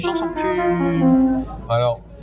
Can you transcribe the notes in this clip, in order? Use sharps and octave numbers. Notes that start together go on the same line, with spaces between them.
F4
E4
D#4
F4
C#4
C4